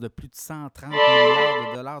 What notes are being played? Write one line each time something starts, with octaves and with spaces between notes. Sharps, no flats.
A4 D5 A5 B5 C6